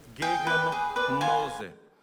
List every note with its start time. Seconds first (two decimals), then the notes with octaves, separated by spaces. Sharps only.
0.22 G#4 G5
0.47 B4 D5
0.72 G#4
0.96 B4 D5
1.21 F4 G#5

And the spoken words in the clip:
gegen Mose.